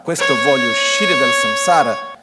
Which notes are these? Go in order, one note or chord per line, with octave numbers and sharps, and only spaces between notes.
C#5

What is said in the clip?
Questo voglio uscire dal samsara